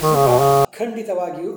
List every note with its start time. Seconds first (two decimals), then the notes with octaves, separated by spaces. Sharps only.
0.02 D#3
0.15 C#3
0.28 B2
0.41 C#3